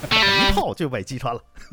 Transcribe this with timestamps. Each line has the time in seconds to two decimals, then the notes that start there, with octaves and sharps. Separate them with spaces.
0.12 A3
0.22 G3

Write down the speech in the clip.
一炮就被击穿了。